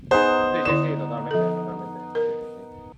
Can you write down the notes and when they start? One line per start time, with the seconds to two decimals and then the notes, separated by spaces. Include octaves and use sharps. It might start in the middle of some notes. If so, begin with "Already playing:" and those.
0.11 B3 D#4 G#4 C5 G#5
0.65 D3 E4 D5 E7
1.31 F3 A4
2.15 A#4